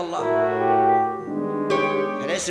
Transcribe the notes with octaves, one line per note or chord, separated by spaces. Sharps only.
A2 E4 F#4 A#4
G4
D#3 G3 G#3 B3 D4
G4 C#5